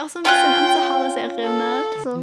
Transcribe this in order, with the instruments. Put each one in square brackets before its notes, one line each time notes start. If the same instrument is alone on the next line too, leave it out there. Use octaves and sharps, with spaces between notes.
[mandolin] C#4 F4 F#6 [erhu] G5
[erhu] A4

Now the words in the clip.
auch so ein bisschen an zu Hause erinnert, so